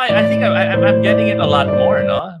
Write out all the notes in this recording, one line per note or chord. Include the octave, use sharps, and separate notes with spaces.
A2 E3 D5
A2 E3 C5
D5
G2 D3 C5
D5
C5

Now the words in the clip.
I, I think I, I, I'm getting it a lot more, no?